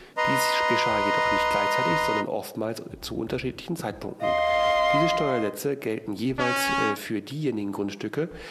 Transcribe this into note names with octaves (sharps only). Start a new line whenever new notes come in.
B4 D#5 A#5 C6
D#5 F5 C6
C#4